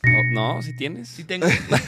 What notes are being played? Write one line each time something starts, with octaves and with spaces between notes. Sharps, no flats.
B2 D4 A#6 C#7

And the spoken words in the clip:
Oh, no, si tienes. Sí tengo.